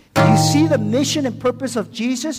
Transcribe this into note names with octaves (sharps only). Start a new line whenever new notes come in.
A2 D#3 F4 G4